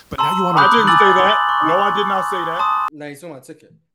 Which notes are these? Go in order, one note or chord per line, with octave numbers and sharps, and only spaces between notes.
A5 A#5 C6 E6
B5 D6 D#6 F#6 G6
G#5 B5 D6 E6 A6 F#7
C6
C#6
A5 C6 D#6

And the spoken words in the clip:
But now you want to I didn't say that. No, I did not say that. No, he's on my ticket.